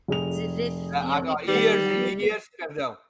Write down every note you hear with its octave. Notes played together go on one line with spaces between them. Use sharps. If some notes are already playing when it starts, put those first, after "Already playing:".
F1 G#4 F7
D#3 G3